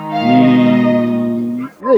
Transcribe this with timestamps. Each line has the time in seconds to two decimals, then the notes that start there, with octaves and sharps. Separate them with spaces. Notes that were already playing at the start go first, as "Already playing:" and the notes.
Already playing: D#3 G#3 D#4
0.12 F5
0.45 D#5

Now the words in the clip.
E é